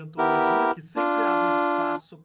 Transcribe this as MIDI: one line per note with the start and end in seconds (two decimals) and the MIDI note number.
0.18 0.71 59
0.18 0.71 64
0.18 0.71 67
0.18 0.71 70
0.96 1.95 62
0.96 1.95 65